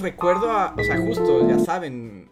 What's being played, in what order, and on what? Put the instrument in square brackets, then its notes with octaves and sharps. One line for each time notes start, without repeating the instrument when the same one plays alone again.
[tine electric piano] A5 C6 D6 D#6
D#4
C2 A2 G#4 B6
F3 E4
F4 A4
D#3 G3 A3 B3 D4 F4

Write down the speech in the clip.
recuerdo, a, o sea, justo, ya saben,